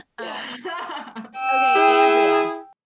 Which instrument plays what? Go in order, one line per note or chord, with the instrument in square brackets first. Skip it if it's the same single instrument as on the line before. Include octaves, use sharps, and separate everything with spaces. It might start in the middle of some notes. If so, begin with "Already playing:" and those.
[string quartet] G5 E6
[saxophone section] E4 G#4